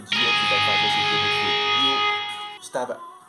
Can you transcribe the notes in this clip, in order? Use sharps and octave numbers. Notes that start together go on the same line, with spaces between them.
G#4 A#4